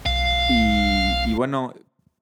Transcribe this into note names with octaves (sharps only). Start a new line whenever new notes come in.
B1 F5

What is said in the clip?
Y, y bueno,